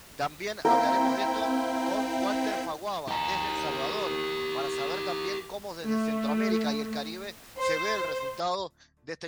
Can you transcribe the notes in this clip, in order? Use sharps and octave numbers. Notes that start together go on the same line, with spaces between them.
A#3 C4 E4 A#4 G5
G4 A#4
A3
C5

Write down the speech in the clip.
También hablaremos de esto con Walter Faguaba desde El Salvador para saber también cómo desde Centroamérica y el Caribe se ve el resultado de esta